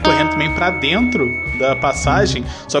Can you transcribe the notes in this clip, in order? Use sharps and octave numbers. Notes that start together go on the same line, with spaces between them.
D#4 C#7
C#2 C3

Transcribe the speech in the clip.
correndo também pra dentro da passagem, só